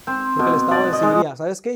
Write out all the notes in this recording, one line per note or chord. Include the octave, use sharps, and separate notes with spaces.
C4 C5
B2
B2 D5
D#5
G#3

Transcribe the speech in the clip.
Sí. Porque el Estado decidiría, ¿sabes qué?